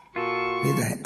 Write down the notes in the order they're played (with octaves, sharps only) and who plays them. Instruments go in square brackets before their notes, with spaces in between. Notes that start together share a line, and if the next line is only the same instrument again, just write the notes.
[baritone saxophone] A#2 [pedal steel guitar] F4 A4 [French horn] F#4 [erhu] C#6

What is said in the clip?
Beda.